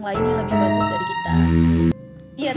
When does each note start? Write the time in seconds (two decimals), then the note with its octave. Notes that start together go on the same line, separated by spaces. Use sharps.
0.14 F1 A4 E6
0.51 G#2 E5 A#5
0.80 E6
1.25 E2